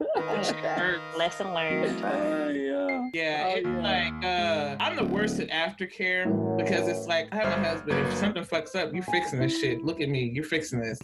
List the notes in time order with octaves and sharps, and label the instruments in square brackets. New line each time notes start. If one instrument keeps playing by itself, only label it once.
[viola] D#3 [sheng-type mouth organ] A#4 D#5 F5 [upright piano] B4
[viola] E3 A3 [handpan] F#3 C4 F#4
[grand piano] C7
D#2
G#2
[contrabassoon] D1
[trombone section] F#2 [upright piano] A2 E3
[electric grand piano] G1 C5 E5 F6
G1 F#3 A#3 B4 G#6
[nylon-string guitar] C5
F#3
G#5
E4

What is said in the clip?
I like Lesson learned. Oh, yeah. Yeah, Oh, it's yeah. like uh I'm the worst at aftercare because it's like I have my husband. If something fucks up, you're fixing this shit. Look at me, you're fixing this.